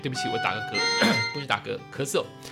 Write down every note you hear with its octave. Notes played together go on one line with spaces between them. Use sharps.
F#5
A#4 C7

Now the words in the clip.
对不起，我打个嗝，不是打嗝，咳嗽。